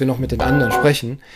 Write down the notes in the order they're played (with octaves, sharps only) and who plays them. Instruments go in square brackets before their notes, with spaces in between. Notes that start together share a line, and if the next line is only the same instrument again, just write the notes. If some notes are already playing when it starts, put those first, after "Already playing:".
[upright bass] C#2
[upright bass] D2 [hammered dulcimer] C4 [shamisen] C#4 G4 G5 [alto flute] B4
[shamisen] A#3 A4 F#5 [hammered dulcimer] F#4 C6